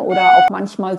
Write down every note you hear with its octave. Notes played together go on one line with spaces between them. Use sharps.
F#5